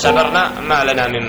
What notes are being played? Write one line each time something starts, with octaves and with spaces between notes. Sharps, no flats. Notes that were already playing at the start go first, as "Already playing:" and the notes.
B3 A#4 G5 A5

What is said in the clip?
sabarna ma lana min